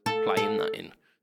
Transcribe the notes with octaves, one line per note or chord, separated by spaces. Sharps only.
A4
A4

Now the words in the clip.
playing that in.